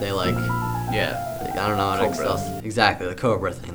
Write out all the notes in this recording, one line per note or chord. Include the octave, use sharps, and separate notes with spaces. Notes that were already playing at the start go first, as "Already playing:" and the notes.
A#1 A#2 F3 A#3 E6
F6
B5
A5
G#5
G5
F5
E5
F#5
G5
F#5
F5
F5
F5
E5
F#2 D3 G3 F5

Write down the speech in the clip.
They like Yeah. I don't know how to Cobra. else. Exactly, the cobra thing.